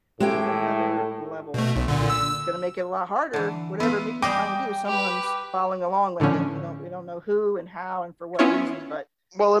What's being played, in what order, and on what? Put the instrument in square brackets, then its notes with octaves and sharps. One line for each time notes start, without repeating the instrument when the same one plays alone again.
[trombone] A2 [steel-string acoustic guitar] G#3 E4 G5 [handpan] G4
[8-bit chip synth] B2 A3
B1
A#2 D3
E6
[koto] D3 E3
[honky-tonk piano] B3 [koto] E4 F4
[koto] G3 G#4 D#5 [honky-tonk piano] G5 D6
[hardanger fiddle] G4 B4
[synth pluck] A2 D3 F3 C#4
B3 C#4 E4 F4 C#5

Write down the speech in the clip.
to another level of creepy. It's going to make it a lot harder. Whatever Mickey's trying to do, someone's following along with it. We don't we don't know who and how and for what reason, but Well, it